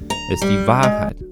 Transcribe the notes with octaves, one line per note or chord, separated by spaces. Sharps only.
A#5
G3
G#3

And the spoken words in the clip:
ist die Wahrheit.